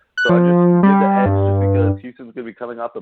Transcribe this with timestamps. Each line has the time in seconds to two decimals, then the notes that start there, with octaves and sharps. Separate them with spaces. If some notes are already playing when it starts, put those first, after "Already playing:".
0.18 F#6
0.29 F3
0.83 G3
1.26 G2